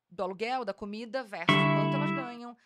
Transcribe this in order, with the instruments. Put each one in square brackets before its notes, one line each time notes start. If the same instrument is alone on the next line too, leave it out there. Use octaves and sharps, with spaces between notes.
[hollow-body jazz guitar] D3 G3 [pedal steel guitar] E4 E5 C#6